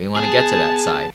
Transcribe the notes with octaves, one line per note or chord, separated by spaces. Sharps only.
B3 G#4 A5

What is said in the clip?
We want to get to that side.